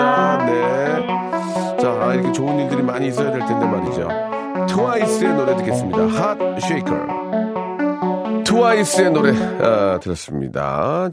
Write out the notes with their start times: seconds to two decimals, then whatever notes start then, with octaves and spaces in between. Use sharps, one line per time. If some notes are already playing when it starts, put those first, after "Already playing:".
Already playing: B3
0.16 F#3
0.40 E4
0.62 F#3
0.86 B3
1.09 F#3
1.33 E4
1.55 F#3
1.78 B3
2.01 F#3
2.25 E4
2.47 F#3
2.71 B3
2.94 B2
3.17 A3
3.40 C#4
3.63 F#3
3.86 B2
4.09 A3
4.32 C#4
4.55 F#3
4.78 B2
5.01 A3
5.25 C#4
5.48 F#3
5.71 B2
5.93 A3
6.17 C#4
6.40 F#3
6.63 F#3
6.86 D4
7.09 F#3
7.33 A3
7.56 F#3
7.79 D4
8.02 F#3
8.25 A3
8.48 F#3
8.71 D4
8.94 F#3
9.18 A3
9.40 F#3
9.63 D4